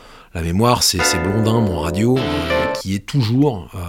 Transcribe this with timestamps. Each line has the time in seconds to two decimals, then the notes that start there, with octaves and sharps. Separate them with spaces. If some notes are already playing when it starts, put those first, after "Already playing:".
0.99 D2 B3 F5 A5
2.16 D3 C4 E4
2.50 C#2 A4 C5 D5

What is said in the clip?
la mémoire, c'est Blondin, mon radio, euh, qui est toujours